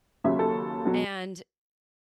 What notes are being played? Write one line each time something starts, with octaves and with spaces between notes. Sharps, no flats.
D#2 C#3 F#3 E5
A4
B2 F#3